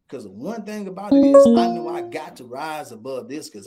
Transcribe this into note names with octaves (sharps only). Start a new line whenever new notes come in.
C#4
C#4
C#5
A#3
F4